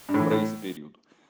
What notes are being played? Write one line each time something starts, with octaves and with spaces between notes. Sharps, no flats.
G2
A2
E3
D3
A2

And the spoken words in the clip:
para esse período.